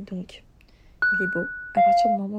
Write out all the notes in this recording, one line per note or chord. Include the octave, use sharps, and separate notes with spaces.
F#6
F5